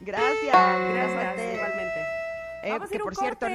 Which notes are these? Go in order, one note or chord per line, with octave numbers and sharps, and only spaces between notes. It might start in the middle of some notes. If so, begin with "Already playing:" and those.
A4
F#3 F#4 C5
E5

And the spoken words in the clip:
Gracias. Gracias, Namaste. igualmente. Eh, Vamos a que ir a un por cierto, corte.